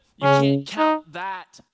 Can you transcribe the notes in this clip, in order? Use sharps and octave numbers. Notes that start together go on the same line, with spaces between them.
C#3 C#4
D#4